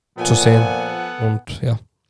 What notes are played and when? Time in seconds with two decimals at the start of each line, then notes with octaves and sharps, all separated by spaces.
0.18 A#2 F3 B3 A4 F#5 G#5